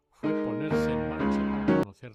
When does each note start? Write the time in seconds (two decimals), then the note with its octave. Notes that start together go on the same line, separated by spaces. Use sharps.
0.23 G#3 D#4 A#4
0.70 D#2 D#3 A#3 D#4 A#4
1.19 C#2 C#3 G#3
1.68 D#3 F#3 C#4